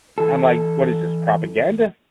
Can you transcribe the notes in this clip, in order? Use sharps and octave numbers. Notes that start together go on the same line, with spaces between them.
E3 A4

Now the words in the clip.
I'm like, what is this propaganda?